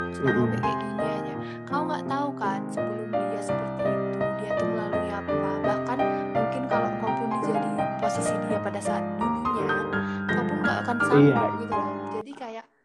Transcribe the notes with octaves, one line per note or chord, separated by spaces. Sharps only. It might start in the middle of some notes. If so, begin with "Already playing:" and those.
Already playing: F2 D#6 G6
D3 G#3 G6 A#6
C3 G#5 C6
D#3 A#3 D#5
A#2
F3 C4
C3
D#3 G#3 C4
A#2 D#5
G3 D4 D5 F5
C2 D5
D5
C3 G3 D#5
C2 D#5
D#5
A#2 F3 D5
F2 D#5
D3 G3 D4 D5
C3 D#5
G3 D4 D#5 G5
C2 D5 F5
A#2 G#3 D#5 G5
C3 G5 A#5
G#5 C6
D#3 G#3 D4
F5 G#5
C2 D#5 G5
D5 F5
A#2 F3 A#3 D4
D#5
G#2 D#5
F3 G#3 D5 F5
D#2 A#5 D6
C6 D#6
D3 G3 A#3 D#4
D#6 G6
G2 F6 G#6
D3 F3 G#3 G6 A#6
G#2 F6 G#6
D#3 G3 D4 D6 F6
G#2 A#5 D6
G3 D4 G#5 C6